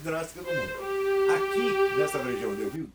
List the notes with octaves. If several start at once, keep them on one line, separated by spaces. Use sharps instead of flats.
C5
G4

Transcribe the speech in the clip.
drástica do mundo. Aqui, nessa região onde eu vivo,